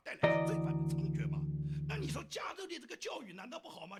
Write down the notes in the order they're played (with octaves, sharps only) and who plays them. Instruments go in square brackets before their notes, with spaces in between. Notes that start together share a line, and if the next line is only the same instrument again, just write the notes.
[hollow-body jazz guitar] D2 E3 D5 D#5 A#5